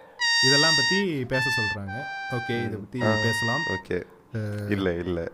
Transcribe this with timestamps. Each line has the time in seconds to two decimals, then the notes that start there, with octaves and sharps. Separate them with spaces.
0.22 A#5
1.34 A5
1.89 G5
3.01 A#5